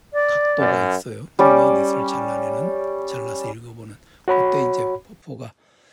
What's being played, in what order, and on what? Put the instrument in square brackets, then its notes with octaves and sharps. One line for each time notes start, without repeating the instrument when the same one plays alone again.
[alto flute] D5
[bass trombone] F#2
[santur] G3 C#4 D5
[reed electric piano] F#4 C#5 B5